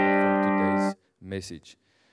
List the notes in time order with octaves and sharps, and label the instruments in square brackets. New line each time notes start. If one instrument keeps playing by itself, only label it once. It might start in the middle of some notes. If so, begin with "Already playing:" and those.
Already playing: [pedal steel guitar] G3 D4 G4 C5 D#5